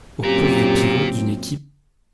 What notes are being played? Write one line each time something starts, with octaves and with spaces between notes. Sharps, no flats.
F#2 A#2 C4 F4 G4 A#4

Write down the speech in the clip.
au poste de pivot d'une équipe